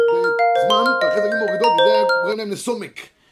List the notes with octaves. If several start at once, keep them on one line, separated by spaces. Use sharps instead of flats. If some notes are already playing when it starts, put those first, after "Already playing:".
Already playing: A#4
A#5
F6
F5
C5
C6
F6
D#5
D#5
G6
D#5
A#5
C5
A#5
F6